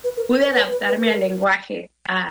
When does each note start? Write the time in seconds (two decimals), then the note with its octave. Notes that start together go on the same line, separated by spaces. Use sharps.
0.04 B4
0.17 A#4
0.30 B4
0.42 C#5
0.55 B4
0.72 B4
0.88 B4
1.05 A#4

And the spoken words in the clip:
pude adaptarme al lenguaje